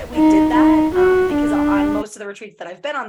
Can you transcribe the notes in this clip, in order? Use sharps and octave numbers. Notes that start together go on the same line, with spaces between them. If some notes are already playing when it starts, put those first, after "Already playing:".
D#4
D#4
F#4
D4